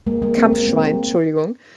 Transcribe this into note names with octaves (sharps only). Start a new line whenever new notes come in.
G#3 A#3
G#3 A#3
A#3 C4
A#3 C4
A#3 C4